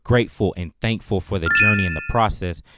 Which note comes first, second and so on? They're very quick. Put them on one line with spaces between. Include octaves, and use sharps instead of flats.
F6 A6 E7 D#7